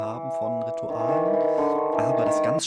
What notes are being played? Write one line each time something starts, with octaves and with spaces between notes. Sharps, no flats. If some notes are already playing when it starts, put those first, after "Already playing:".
Already playing: E3
D#3
E3
D#3
E3
D#3
E3
D#3
D3
D#3
E3
D#3
D#3